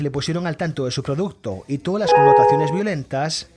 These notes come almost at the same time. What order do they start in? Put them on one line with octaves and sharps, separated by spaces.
B4 G#5 G#4 A#5